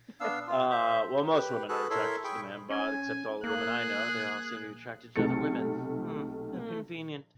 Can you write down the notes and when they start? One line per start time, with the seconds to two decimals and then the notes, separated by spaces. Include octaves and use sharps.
0.21 B3 D4 F5 E6
0.47 F4
0.71 C5 E5
1.33 G4 B4
1.69 F#4 G#4 A4 B4 F#6
1.91 E4 A4 A#4 C#5 B5 C6
2.24 G#4 G5 B5 C#6
2.70 C#4 G#5
3.44 A#3 G#4 F#6
5.16 B1 C3 G#3 A3 A6 C#7